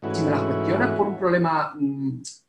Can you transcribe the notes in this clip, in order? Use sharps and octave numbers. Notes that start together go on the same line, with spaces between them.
G#2 E3 A3 C#4 E4 F#4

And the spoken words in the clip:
Si me las cuestionas por un problema, mm,